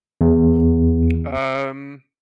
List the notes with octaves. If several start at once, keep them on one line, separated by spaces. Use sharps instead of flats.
E2